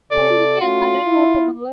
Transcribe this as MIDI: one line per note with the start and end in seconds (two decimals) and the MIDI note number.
0.11 0.61 48
0.11 0.61 69
0.11 0.57 74
0.61 0.97 57
0.61 0.97 61
0.61 1.50 65
0.61 0.97 66
1.07 1.50 64